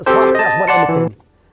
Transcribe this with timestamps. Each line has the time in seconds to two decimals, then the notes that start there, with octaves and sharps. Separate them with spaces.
0.06 C4 F#4 G4 A4 C5
0.35 D#5 A5
0.68 D5 F#5 A5 C6 C#7
0.89 E3